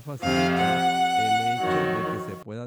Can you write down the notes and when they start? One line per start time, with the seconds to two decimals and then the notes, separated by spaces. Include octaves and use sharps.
0.22 F2 C3 F3 F5
0.57 F#5
1.59 F2 D#3 F#3